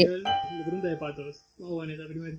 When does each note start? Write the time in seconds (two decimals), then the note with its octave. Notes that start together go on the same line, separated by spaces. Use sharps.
0.25 G5 F#7